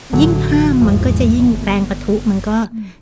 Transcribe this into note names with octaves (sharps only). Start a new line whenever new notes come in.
A1 D3 F#3
G1 E2 G#2 F3
G1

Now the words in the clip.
ยิ่งห้ามมันก็จะยิ่งแรงประทุมันก็